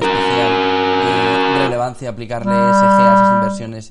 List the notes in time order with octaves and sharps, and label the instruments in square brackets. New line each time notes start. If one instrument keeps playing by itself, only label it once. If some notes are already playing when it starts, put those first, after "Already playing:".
[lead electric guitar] F#4 A#4
[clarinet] G3